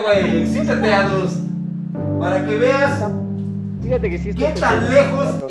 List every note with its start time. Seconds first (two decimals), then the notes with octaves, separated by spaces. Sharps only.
0.13 F2 C#3 F#3 A3 D4
1.05 D3 F3 G#3
1.95 G2 D3 G3 B3 D4
2.86 G#2 D#3 G3
3.78 C#2 C3 F3
4.68 G2 E3 G#3 C4 F4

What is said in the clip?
güey, excítate a dos. Para que veas Fíjate que sí qué tan lejos